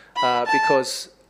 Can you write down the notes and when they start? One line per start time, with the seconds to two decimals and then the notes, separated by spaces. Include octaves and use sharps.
0.16 B5
0.46 A5